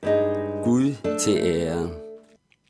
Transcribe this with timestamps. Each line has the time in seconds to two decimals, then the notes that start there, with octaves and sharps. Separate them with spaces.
0.03 G2 G#3 D#4
1.04 A3 D4 A4
1.36 A3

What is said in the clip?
Gud til ære.